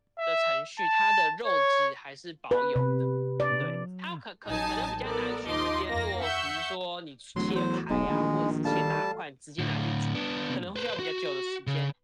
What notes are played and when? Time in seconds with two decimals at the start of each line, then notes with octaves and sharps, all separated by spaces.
0.19 E5
0.79 A5
1.45 C#5
2.51 B4
2.76 C3
3.40 D5
4.47 A1 F#3 D#4 G#5 A5
5.02 B3 A4 A#4 D5
5.46 D#2 F3 D#4 D#5 C6 D6
5.89 F2 A#3 A#6
6.20 E5 F#5 C#6 E6 G6
7.36 D1 E3 F#3 A3 F#4 C6
7.55 E2 C5
7.90 E1 B1 G#3
8.10 A#1 D#3
8.65 G3 A4 F5 A5
9.59 A2 D3
10.14 B3 D4
10.76 B4 C5
10.99 F#4
11.67 C#3